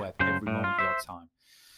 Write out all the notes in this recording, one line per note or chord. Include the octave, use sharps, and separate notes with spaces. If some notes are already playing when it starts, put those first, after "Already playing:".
F#2 C#3 C5
A2
F4
C5 E5